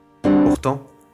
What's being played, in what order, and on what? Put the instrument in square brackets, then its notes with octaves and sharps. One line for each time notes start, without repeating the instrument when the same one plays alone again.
[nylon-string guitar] D3 G3 C4 F#4 [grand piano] D4